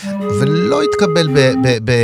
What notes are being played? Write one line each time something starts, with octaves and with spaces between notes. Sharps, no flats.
G3
G#4
C4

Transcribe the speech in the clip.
ולא התקבל ב- ב-